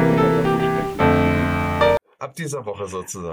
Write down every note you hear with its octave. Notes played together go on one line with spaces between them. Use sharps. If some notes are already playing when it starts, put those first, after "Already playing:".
Already playing: C3 E3 A#3
A4
G4
G4
F2 D3 A3 A4
A#4 D5